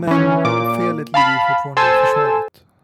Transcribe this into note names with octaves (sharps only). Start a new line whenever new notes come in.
E3 C#4
A#2 D6
F5 A5 B5
A4 C5 G#5 A5 E6